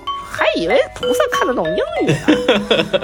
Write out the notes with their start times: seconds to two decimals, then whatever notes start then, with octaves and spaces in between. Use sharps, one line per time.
0.07 C#6
0.39 D#5
0.70 F#5
1.03 B4
1.34 C#6
1.65 D#5
1.96 F#5
2.29 B4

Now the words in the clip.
还以为菩萨看得懂英语呢。